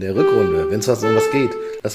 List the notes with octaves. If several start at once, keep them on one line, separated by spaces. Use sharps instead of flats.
G4
A4